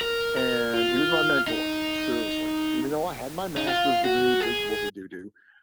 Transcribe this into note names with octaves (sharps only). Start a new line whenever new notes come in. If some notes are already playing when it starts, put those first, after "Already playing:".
A#4
A#4
F4
D#4
D#4
F4
F#4
G#4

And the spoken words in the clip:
and he was my mentor. Seriously, even though I had my master's degree, big whoopee doo doo